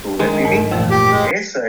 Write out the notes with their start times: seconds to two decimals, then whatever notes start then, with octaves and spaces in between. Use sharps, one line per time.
0.19 D#3 G#3 D4
0.45 G#2 A#4
0.71 F#2 A#2 E3 F3 A3
0.90 G4
1.12 G#3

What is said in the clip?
tú de ti misma? Esa